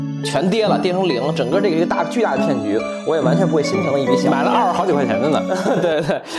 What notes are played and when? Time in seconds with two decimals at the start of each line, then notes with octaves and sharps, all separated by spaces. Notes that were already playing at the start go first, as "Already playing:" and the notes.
Already playing: D3 A3 C#4
0.24 A4
0.66 E3 G#3 D4
1.09 B4
1.52 G#3 B3 D4
1.94 D5
2.36 G#3 C#4 E5
2.80 D5
3.22 E3 B3 D4
3.64 C#5
3.74 D5
3.83 C#5
4.06 F#3 B3 D4 B4
4.92 F#3 A3 C#4 C#5
5.03 D5
5.14 D5
5.24 C#5
5.77 E3 G#4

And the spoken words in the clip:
全跌了，跌成零，整个这个一个大巨大的骗局，我也完全不会心疼的一笔小钱。买了二十好几块钱的呢，对对，